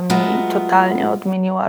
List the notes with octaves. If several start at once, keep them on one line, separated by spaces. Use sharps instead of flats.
F#3 G#3 A3 B3 F4 F#4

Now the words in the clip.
mi totalnie odmieniła